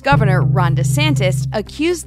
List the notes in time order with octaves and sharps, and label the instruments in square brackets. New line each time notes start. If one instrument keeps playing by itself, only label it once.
[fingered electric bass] C3 D#3